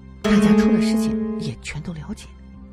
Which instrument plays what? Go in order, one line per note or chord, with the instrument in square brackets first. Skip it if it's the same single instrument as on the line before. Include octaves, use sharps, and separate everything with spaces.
[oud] G#3 A3